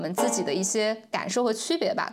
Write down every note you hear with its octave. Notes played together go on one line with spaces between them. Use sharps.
A#3 C#4 D4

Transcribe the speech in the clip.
我们自己的一些感受和区别吧。